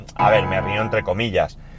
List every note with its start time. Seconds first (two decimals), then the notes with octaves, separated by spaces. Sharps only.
0.19 C#2 G#5 B5 C#7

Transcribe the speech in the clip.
A ver, me río entre comillas.